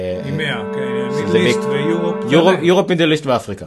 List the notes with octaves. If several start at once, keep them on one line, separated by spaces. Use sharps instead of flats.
G3 A3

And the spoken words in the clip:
EMEA, כן, מידליסט בעיק- ויורופ. יורופ, מידל איסט ואפריקה.